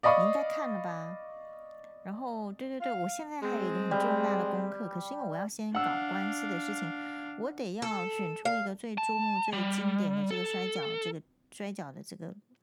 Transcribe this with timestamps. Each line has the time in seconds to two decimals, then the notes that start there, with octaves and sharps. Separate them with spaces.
0.03 D5 D#5 F5 B5 C#6 D#6
2.81 F5
3.42 G#3 C4
3.91 G3
5.75 D4 F5 F#5 E6
7.82 A4
8.45 F5
8.98 A5
9.53 G3
10.31 A4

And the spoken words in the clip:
你应该看了吧？然后，对对对，我现在还有一个很重大的功课，可是因为我要先搞官司的事情，我得要选出一个最注目、最经典的这个摔跤，这个摔跤的这个